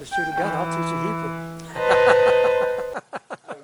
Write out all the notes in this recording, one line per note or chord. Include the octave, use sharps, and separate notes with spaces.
G5
E3
B4 C5 D#5 A5 A#5